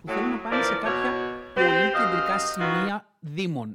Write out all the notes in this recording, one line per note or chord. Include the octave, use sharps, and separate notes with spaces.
A2 F#3
A#2 E3 F3 A#4 D5
B2 C#5
C4 G4 C5
F#2 D#5 F5
D#3 E3 F4 F#4